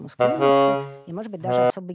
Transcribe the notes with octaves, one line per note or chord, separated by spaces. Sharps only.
B2
C#3
B2